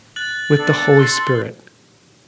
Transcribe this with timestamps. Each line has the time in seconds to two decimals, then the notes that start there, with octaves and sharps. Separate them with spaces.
0.16 F#6 A6 F#7
0.59 B3 D4 A4
0.99 C6 G7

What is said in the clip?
with the Holy Spirit.